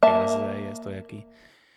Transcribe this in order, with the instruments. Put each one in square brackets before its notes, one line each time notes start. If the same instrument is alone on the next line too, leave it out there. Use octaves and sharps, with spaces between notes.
[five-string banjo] A#3 E5 A5